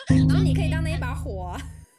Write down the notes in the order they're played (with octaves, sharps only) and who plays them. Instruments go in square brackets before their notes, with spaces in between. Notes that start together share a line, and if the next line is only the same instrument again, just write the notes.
[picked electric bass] D#1 G#1 D#3 C4